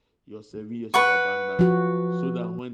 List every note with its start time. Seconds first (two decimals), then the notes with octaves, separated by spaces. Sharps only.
0.94 B4 F#5 C#6
1.59 F3 F#4